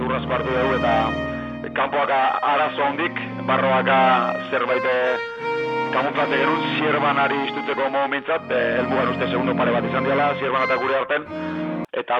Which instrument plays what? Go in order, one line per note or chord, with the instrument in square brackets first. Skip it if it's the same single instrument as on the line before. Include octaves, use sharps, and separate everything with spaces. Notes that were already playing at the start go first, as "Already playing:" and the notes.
Already playing: [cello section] D#2 C#3 F3 A#3
D#5
D#5
A#2 F#3 C4
D#5
C5
A#4
C3 D#3 A#3 C#4 A#4
A#4
G#4
F#2 C#3 F3 A#3 D#5
C5
C5
F2 D#3 A#3 C#4 D#4